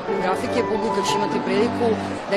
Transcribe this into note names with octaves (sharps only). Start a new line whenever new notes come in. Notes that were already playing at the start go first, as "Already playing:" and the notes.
G3 A4
G4
G2
D5
G3 B5
A5
G3
B5
B5
D3 A5
B3
G2
G2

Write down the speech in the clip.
grafike publika će imati priliku da